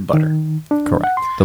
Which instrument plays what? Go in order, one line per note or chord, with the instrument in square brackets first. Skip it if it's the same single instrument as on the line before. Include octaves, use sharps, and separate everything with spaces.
[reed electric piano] D#3
D4
F#5
C6